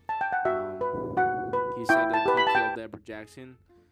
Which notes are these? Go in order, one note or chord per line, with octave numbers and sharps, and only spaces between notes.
A5
G5
F#5
F#4 E5
B4
F#4 F#5
B4
E4 G5
A5
G4 B4
B5
A5
G5